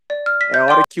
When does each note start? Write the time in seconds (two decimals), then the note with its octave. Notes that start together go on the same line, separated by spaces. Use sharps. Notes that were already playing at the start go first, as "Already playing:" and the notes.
0.10 D5
0.26 F6
0.41 B6
0.54 G6
0.68 D5 G5 C6 D6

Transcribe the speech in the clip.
é a hora que